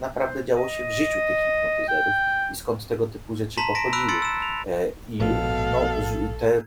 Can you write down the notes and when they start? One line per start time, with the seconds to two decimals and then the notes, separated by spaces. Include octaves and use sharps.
0.16 C5
0.56 D#5
1.88 G5
3.57 A5 A#5 C6 B6
3.75 A#6 B6 D7 E7
3.93 B5 E6 F#6 D7
4.09 C6 E6 A6 C#7 D7
4.22 E6 E7
4.42 F7
5.20 A#1 B2 A4 F5